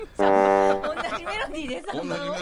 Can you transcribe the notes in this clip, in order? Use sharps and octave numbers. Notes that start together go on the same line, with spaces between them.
G2